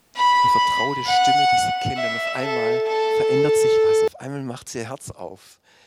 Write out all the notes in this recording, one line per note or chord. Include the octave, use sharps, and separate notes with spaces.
B5
F#5
E5
A4
A4